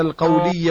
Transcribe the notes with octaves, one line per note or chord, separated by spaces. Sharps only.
F3